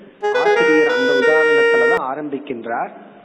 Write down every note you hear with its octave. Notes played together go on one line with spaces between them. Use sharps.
G#4
B4
G#4
A#4
B4
A#4